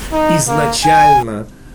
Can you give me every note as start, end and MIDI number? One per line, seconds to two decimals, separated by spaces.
0.12 0.39 63
0.48 0.73 58
0.83 1.18 80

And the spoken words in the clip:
изначально